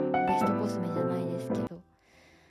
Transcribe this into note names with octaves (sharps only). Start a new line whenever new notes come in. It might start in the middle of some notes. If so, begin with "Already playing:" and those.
Already playing: D3 F#3 C4
F#5
A5
A2 G3 B3 E6
B2 A3 C4
A2 G3 B3